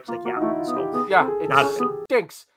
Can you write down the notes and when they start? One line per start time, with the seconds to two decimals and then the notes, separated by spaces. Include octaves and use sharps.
0.08 A#3 F4
0.25 A#3 F#4
0.37 D#4
0.41 A3 E4
0.59 F4
0.67 B3
0.77 G4
0.93 B3 G#4
1.11 A4
1.19 C4
1.28 G#4
1.44 A4
1.62 C#4 G#4
1.79 B3 G4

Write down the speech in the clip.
It's like, yeah. So yeah, it not stinks.